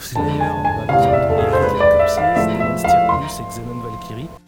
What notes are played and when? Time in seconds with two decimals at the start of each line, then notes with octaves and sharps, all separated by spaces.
0.16 F2 D3 G#3 A5
0.40 G#5
0.65 G#5
0.89 E2 C3 G#3 F5
1.09 D5
1.13 E5
1.30 A4
1.38 G#4
1.53 C5
1.62 G#2 G#3 B4
1.80 D5
1.99 E5
2.17 F5
2.36 A2 F3 G#3 E5
2.60 E5
2.84 F5
3.09 C6